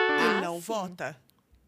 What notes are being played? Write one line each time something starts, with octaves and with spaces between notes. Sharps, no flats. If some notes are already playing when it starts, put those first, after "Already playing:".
Already playing: F#4 A4
D4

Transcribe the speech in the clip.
e Ah, não sim. vota.